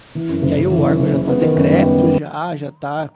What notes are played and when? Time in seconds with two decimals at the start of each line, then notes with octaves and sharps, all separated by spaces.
0.15 E3
0.29 F#2
0.42 F#1
0.57 C#3
0.71 E3
0.86 F#2
1.00 F#1
1.14 C#3
1.28 B3
1.42 D#3
1.56 F#2
1.70 G3
1.84 B3
1.98 D#3